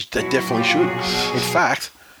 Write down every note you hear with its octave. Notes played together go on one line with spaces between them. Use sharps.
B2 F#3 E4 F#4
A#2 F#3 F4 G4
B2 F#3 F#4 G#4
B2 F#3